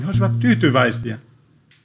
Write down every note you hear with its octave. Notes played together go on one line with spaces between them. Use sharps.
A#2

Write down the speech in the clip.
he olisivat tyytyväisiä.